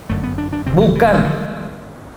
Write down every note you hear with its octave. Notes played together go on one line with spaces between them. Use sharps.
G1 F#2 D3 A3
B3
D4
D4
E1 D2 C3 C4
F#3
E3
F#3
D3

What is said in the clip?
Bukan.